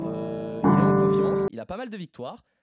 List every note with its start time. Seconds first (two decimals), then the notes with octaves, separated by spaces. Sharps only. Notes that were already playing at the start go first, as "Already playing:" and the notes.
Already playing: G1 E3
0.63 A1 G2 D3